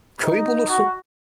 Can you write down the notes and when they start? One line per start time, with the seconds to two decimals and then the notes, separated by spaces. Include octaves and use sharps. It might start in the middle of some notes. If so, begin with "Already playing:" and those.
0.24 D#4
0.68 F#4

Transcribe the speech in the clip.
köy bulursun.